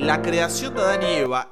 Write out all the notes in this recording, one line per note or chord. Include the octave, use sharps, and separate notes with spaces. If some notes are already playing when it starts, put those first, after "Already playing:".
Already playing: A1 A2 F3 A#4 D5
C5
D5
C5 D#5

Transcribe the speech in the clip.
la creación de Adán y Eva